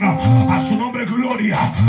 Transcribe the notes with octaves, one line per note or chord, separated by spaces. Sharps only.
C4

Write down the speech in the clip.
A su nombre gloria.